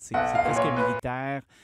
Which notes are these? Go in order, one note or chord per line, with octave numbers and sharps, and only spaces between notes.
B1 F#5
F5
A#2
C#5
B4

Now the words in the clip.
C'est presque militaire.